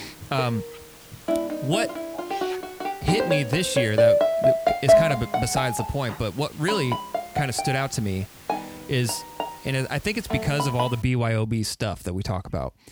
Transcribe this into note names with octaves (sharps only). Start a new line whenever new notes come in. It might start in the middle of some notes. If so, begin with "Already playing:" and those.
Already playing: D#3
A#4
G#3 B3 D4 E4
D#4
E4
F4
E4
F4
G4
F#4
F#4
F#4
G4
G3 B3 D#4 G4
C5
C#5
C5
C#5
D5
E5
E5
F5
G#3 C#4 E5
F5
F#5
G#5
A5
F3 G#3 C#4 B5
B5
F5
F#5
G5
D#3 G3 B3 D#4 G#5
A#5
A#5
F#3 A3
B5
B5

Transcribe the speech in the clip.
um, what hit me this year that is kind of besides the point but what really kind of stood out to me is and i think it's because of all the byob stuff that we talk about